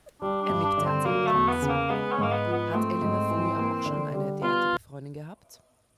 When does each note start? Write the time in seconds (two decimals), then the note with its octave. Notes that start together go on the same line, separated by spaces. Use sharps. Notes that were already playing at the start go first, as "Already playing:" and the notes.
0.21 G3 D4
0.42 D4
0.49 G2
0.64 D4
0.77 D3
0.85 C4
1.05 F#3 A#3
1.26 A3
1.34 E2
1.48 B3
1.62 C#3
1.68 A#3
1.89 G#3 B3
2.11 C#4
2.18 G#2 A#3
2.32 B3
2.46 F3
2.53 B3
2.74 A3 C4
3.01 G#2
3.31 E3
3.58 A#3
3.86 D3
4.14 G3
4.42 B3 F4